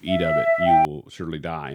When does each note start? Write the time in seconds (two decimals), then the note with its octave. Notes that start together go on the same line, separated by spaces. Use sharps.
0.09 E5
0.66 G5